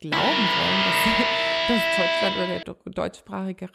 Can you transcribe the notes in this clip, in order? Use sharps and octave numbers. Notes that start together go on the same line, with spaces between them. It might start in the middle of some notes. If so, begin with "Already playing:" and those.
E4 A#4